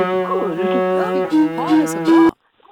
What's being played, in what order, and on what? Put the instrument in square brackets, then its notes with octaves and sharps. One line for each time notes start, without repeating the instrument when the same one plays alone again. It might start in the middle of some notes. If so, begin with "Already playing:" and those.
Already playing: [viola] F#3
F#3
[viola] E3 [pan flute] D#4
[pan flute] D#4
E4